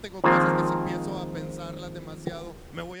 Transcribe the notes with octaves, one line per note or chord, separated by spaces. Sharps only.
D#3 F3 G#3 A#3 C4 F4